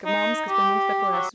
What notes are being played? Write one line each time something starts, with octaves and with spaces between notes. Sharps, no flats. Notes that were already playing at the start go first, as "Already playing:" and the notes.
D#4
G4
F#3